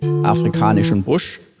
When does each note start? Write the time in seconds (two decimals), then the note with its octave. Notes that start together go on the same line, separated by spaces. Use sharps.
0.02 D3 F4
0.27 E3
0.54 E3 E4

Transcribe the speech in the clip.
afrikanischen Busch,